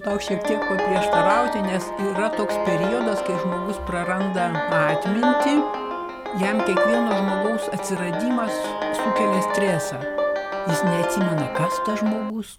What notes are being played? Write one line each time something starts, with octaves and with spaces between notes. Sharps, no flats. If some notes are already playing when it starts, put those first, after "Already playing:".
Already playing: D5
G#4
G#3
D4
D5
G#4
G#3
D4
G4
D#4
F3
G#3
G4
D#4
F3
G#3
G3
F4
G3
C4
G3
F4
G3
C4
D5
G#4
A#3
D4
D5
G#4
A#3
D4
C4
G#4
C4
F4
C4
G#4
C4
F4
D5
G#4
G3
D4
D5
G#4
G3
D4
D#3
C4
D#3
G#3
D#3
C4
D#3
G#3
D5
G4
G3
D4
D5
G4
G3
D4
C5
F4
G#3
C4
C5
F4
G#3
C4